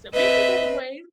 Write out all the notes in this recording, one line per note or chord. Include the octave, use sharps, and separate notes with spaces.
C4 B4 D#5 E5